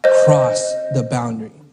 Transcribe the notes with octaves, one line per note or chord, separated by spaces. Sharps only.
C5 D#5